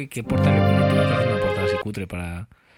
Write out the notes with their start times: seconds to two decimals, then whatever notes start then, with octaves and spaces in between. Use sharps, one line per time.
0.25 G2 D3 G3 C4 D5 F5
0.70 C5 D#5
1.15 G#4 C5